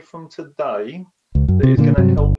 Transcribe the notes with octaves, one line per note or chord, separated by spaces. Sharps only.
C#2
F#2
C3
A#2 D3 E3 A#3
G2 C3 F#3
G1